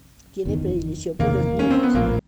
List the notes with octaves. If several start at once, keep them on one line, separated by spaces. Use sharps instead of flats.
F#1 E2 C3 D#3
F#1 E2 C3 D#3 A#3
C#4
C4
B3
A#1 A2 F3 A#3